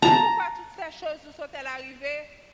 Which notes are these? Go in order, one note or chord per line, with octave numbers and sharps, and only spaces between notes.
A5 A#5